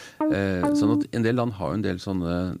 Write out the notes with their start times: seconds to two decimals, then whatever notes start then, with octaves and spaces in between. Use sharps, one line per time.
0.20 D#4
0.63 D4